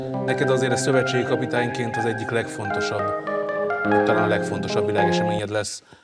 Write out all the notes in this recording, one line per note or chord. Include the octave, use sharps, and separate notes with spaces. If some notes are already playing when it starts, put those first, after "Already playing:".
Already playing: C3
G3
G5
C3
C3 G5
F5
C3
G5
D#3
G5
C3 G#5
C3
G#5
G5
C3
D#3 G5
G5
G#3 F5
D#3 D#5
G#3 D5
D5
G#3
F5
G#2
G#5
G5
F5
F3
G5
C3
G#3
F3 G#5